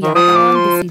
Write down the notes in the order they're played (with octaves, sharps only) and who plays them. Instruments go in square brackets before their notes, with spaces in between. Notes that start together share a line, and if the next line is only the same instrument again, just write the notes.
[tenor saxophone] D#3
[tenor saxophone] F3 [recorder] D#6
[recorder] D6
C6